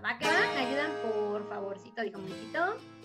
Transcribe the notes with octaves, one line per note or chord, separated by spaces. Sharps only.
A#3 D#4 G#4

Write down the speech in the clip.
¿Va que va? ¿Me ayudan por favorcito, dijo Monchito?